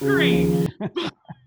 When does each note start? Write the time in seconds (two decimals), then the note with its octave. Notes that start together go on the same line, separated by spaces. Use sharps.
0.01 C#3
0.15 F3
0.30 D#2